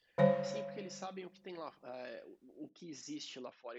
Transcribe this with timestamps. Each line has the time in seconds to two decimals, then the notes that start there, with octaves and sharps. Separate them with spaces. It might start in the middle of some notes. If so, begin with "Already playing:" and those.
0.18 D3 G3 C5 C#5